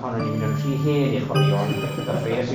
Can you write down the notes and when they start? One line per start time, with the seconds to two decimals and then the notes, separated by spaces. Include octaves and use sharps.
0.20 D3 D6
1.34 D3 G4 D#6 D#7 F#7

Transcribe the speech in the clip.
pan o'n i'n mynd yn rhy hen i chwaraeon, gyffres